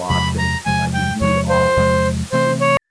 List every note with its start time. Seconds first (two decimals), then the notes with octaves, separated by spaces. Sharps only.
0.09 E2 C3 F3 G#3 B5
0.38 A#5
0.65 E2 C3 F3 G#3 G#5
0.94 G5
1.21 E2 C3 F3 G#3 C#5
1.49 C5
1.77 E2 C3 F3 G#3
2.32 C3 E3 A3 C4 C5
2.61 C#5